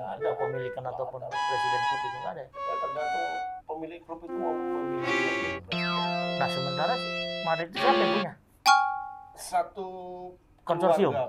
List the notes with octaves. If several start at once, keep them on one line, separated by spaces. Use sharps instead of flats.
A4
A4
B4
G#5 B5
C#5
F#5
C4 F4
C#4 E4 G4 C#5
F3 E5
C#3 G#3 A3 F4 G4 C#5
G5 G#5 C#6 F6